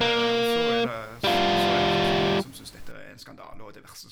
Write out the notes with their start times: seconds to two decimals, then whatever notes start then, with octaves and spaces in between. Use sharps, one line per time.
0.01 A#3
1.24 G3 F4